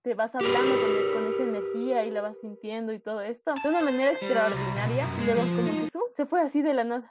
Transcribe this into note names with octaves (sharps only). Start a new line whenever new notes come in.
G4 A#4 B4
A5
C5
G3
C2
B2
F#2
G#3
F3
D#4